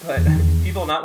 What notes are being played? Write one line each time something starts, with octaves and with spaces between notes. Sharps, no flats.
E2
D#3
E2